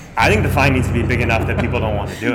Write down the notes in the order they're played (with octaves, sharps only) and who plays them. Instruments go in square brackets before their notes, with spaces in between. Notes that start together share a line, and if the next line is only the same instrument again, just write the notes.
[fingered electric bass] F#1 C2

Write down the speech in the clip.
I think the fine needs to be big enough that people don't want to do